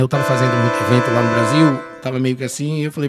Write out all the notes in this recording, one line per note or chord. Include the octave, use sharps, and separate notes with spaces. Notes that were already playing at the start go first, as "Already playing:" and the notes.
D4 E4 B4 C5 A5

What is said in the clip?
Eu tava fazendo muito evento lá no Brasil, tava meio que assim, e eu falei,